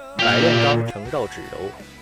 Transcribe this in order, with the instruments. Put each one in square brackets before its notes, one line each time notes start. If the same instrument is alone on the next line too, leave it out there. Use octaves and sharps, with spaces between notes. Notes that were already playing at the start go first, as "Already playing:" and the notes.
[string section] A#2 [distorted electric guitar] G4 F5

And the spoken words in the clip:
百炼钢成绕指柔。